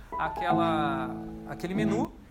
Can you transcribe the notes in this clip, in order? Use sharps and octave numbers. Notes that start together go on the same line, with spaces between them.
B5
A5
G#5
A2 E3 F#5
A2 E3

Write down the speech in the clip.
aquela, aquele menu